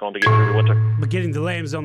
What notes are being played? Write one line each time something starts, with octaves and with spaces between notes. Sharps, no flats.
A2 G#6